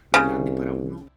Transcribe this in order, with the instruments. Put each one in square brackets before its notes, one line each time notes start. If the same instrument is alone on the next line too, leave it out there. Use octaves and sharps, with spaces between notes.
[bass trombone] C2 [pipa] C#3